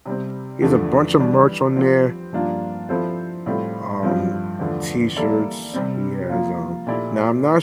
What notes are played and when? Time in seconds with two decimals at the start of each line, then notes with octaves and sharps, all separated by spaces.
0.06 C3 G3 C4
0.62 E2 D3 F3 A3 D4
1.19 E3 G3 D4 G4
1.76 F3 C4 G4 C5
2.33 G2 F3 A#3 D4 F4
2.89 F3 C4 E4 A4 C5
3.46 A2 G3 C4 F4 A4
4.03 G2 F3 C4 F4
4.59 E2 D3 F3 A3
5.17 G3 A#3 E4 A4 D5
5.74 C3 G3 C4
6.30 F3 A#3 F4
6.87 A#2 A3 E4 G4 D5